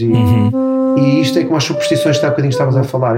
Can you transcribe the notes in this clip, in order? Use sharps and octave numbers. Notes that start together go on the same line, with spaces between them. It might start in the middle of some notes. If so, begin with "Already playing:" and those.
B3
C4
D5
B4
C#3